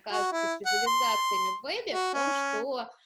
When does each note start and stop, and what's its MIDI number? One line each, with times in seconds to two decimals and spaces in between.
0.12 0.29 66
0.32 0.53 64
0.66 0.83 78
0.87 1.55 84
1.93 2.11 66
2.14 2.59 61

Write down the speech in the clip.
кажется, с визуализациями в вебе в том, что